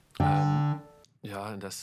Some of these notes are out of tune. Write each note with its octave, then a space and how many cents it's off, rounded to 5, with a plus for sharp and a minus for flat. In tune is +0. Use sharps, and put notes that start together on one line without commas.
D3 +0 G5 +25